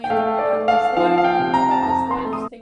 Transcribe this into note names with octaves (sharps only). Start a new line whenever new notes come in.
G5
A3 F5
D5
A3
F5
F3 F5
F5
G5
C3
A#5
A5
F2 A#5
C6
A3
D#6